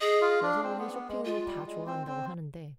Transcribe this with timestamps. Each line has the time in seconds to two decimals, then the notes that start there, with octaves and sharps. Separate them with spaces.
0.01 G#4 D#5
0.22 F4
0.43 D4
0.63 C4
0.78 B3
0.94 B3
1.09 G#3
1.25 G#3 F4
1.46 G3
1.66 G#3
1.86 C4
2.07 C4